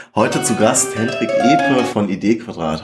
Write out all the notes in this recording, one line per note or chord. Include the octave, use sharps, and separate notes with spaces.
D#4
F#4
B3
C4
G4
G3
E5
C#5
F5
C#4
F#4